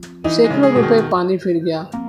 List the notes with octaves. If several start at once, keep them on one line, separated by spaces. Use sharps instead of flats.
E3 D#4
G#3
C#3
G#4
B2
D#3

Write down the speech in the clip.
सैकड़ों रुपए पानी फिर गया।